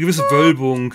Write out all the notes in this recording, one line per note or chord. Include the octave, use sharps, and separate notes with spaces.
C#5